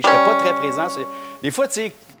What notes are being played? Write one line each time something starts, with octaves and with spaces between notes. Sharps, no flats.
G3 C#4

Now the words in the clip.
J'étais pas très présent. Des fois, tu sais,